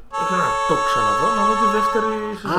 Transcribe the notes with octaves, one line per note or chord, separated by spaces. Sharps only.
A4 C#5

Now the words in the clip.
όχι να το ξαναδώ, να δω τη δεύτερη σεζόν.